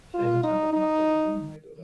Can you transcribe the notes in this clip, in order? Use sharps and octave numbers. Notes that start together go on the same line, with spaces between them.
F4
D#4
D#4